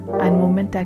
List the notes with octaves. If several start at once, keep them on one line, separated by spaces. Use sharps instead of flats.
A#2
G3
D#3
G3
C3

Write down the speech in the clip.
einen Moment der